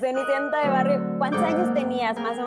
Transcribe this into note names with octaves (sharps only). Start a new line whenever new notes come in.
A#4 D#5 F#6
D3 F#3 A3 C4
G#2 A4 F#5 G5 D6 G6
A#3
G#4 A#4 G5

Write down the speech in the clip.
Cenicienta de barrio, ¿cuántos años tenías más o